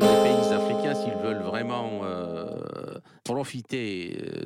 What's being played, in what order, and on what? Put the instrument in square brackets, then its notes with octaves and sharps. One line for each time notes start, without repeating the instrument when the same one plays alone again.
[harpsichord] G#3 C4 A4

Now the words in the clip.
les pays africains, s'ils veulent vraiment profiter